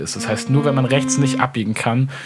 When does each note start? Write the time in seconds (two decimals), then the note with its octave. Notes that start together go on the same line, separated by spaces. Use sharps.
0.15 A#3
0.50 A#3
0.85 C4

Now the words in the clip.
ist. Das heißt, nur wenn man rechts nicht abbiegen kann